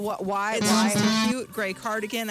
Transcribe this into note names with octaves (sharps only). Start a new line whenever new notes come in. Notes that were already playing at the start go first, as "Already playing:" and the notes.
G#3
A3
G#3
A3